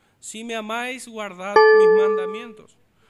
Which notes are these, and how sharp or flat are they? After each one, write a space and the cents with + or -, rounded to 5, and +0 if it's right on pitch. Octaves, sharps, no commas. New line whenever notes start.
A4 -25 D6 +0